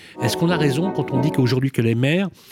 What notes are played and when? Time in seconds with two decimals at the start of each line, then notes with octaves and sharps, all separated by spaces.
0.17 F3 A3 D#4 F#4
0.47 F2 A2 A3 D#4 F#4
0.79 A2 A3 D#4 F#4
1.09 F#2 A#2 F#3 A3 D#4